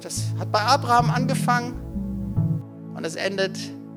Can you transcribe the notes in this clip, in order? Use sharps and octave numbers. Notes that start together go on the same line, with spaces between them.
A2
D3 D#3
D#3 G3 A#3
B1
B1 G3
G#2 B2 D3 E3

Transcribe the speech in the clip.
Das hat bei Abraham angefangen und es endet